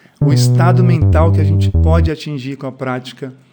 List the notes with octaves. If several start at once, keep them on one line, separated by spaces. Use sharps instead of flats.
D3
B2
G2
E2
G2
E2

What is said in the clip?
o estado mental que a gente pode atingir com a prática